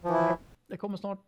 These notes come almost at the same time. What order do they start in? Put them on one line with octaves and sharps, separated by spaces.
F3 E3 E4